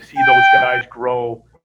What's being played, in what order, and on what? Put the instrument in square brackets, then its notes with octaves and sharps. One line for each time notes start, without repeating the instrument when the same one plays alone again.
[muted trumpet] G5